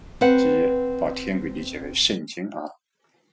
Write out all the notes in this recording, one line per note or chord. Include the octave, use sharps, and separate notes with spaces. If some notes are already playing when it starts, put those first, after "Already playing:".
C4 B4 F#5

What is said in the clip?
直接把天癸理解为肾经啊。